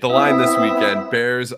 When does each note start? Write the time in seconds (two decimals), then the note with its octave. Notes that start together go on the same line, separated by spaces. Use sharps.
0.10 B3 C4 E4 E5 D#6